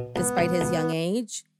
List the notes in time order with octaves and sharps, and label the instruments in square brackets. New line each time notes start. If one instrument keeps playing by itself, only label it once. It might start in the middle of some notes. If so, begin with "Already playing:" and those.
Already playing: [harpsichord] B2
[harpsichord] C#2 [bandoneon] B3
[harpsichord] C#2
C#2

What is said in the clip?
despite his young age,